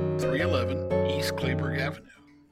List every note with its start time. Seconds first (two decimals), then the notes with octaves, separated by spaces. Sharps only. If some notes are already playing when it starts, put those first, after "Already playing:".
Already playing: F#2 D#3 F#3
0.22 C5 D#5
0.39 F#2 D#3 F#3 C5 D#5
0.90 F#2 D#3 F#3 A4 C#5
1.41 F#2 D#3 F#3